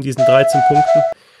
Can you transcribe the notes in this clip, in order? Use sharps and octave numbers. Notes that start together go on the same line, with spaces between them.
E5
F#5
F#5
E5